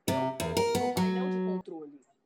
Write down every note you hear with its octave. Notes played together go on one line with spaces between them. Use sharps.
C3
E2
A#4
B3
F#3